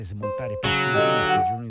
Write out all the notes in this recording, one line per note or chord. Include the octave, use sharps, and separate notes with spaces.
C5
C#3 F#3
D3 F4 G4 D#5
F#5